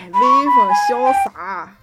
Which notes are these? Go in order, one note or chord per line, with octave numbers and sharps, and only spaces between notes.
B5
C#6
B5
G#5
G#5
G5